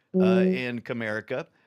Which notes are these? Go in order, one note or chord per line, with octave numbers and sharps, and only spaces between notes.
F#3